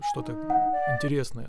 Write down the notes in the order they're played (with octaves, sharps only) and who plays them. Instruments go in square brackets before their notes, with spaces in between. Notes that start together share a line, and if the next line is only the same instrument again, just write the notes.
[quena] G#5
D#4
[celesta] F#5
[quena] D5